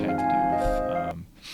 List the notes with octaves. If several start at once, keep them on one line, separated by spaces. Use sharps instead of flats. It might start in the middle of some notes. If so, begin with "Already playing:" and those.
Already playing: F2 D#3 G#3 C4 F4
F5
G#5
F5
D#5
C5
D#5
F5